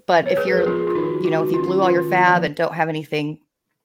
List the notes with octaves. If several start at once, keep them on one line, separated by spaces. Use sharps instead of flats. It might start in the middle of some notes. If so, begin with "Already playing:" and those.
F3
B3 C#5
G#3 G#4 B4
F3
A#4
B3 F4 G#4
B3
F4
D#3 D#4 F#4
D#3
G#3 D#4 F#4
D#3
C#4 F4
C#4
D#3 F4
D#3
A#3
F3